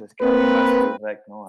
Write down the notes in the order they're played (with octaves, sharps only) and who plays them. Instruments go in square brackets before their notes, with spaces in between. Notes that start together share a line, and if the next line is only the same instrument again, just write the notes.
[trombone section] A#3 C4 B4